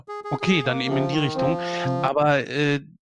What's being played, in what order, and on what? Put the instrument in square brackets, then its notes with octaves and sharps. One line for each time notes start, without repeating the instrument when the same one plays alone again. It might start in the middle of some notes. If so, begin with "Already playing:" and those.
[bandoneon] G#4
G#4
G#4
A#3
[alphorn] C3 [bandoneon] F3
[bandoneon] D#3
[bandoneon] F3 [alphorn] C4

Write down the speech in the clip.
Okay, dann eben in die Richtung. Hm. Aber äh,